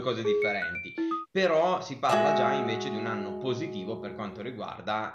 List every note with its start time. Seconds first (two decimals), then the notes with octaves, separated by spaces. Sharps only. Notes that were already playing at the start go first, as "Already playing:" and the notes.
0.25 G#4
0.42 C#7
0.62 F#6
0.75 D7
0.98 E4
1.11 D#6
2.09 G#3 F#4 E5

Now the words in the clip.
cose differenti. Però si parla già invece di un anno positivo per quanto riguarda